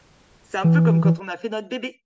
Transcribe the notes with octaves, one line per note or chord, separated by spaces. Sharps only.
E3
E3